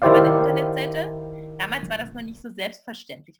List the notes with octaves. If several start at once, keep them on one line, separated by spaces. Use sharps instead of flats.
D#3 E4 G4 C5 D5 F5